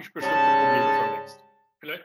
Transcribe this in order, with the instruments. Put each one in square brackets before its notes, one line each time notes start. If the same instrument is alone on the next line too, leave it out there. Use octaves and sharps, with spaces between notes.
[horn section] G#2 C#3 G3 C#4 A5